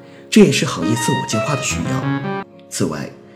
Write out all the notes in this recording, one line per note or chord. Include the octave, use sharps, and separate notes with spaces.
D#4
A#5
E5
D#5
E2
C3
C#3
G3